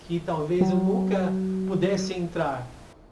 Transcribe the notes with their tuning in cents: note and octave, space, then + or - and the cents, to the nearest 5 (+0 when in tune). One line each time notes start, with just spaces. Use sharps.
F#3 +35